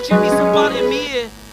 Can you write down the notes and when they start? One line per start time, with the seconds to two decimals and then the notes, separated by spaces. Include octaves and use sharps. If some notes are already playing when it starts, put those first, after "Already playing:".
Already playing: B4
0.11 F#3 G#3
0.32 C#4
0.53 G#4
0.75 B4